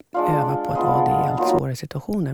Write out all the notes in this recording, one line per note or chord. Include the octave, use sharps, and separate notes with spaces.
G#3 D4 F4 F5
G#3 B3 D4 F4 D#5
F#3 A#3 D#4 F4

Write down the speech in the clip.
öva på att vara det i allt svårare situationer.